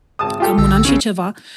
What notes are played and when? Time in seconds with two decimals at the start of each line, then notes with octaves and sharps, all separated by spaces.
0.19 G#1 A5 D#6
0.40 F4 G4 A4
0.58 A#1 D3 E6
0.85 C#3 C#4